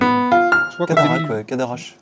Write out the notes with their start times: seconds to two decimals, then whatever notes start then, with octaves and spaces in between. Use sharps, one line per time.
0.01 B3
0.32 F4
0.52 F6
0.97 E5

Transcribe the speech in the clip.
ouais. Je crois Cadarac, 2000 ouais, Cadarache.